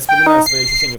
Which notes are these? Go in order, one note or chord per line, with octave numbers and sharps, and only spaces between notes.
G5
D#4
C7